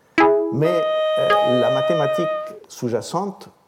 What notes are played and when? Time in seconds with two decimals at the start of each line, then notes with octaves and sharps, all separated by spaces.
0.18 E4 G#4
0.65 D#5
1.30 G#4